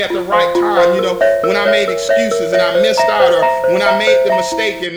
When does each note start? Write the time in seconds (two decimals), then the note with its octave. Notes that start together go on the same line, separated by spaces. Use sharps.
0.10 F4
0.32 C5 F5 C6
0.55 F4
0.77 C5 F5 C6
0.99 A#4
1.21 C#5 E5
1.44 A#4
1.65 C#5 E5
1.88 A#4
2.09 C#5 E5
2.31 A#4
2.53 C#5 E5
2.75 C5
2.97 E5 A#5
3.20 C5
3.42 E5 A#5
3.64 C5
3.86 E5 A#5
4.07 C5
4.30 E5 A#5
4.52 E4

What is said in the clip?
at the right time, you know, when I made excuses and I missed out or when I made the mistake and